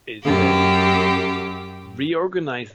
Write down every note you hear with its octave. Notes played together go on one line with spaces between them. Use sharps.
F#2 G4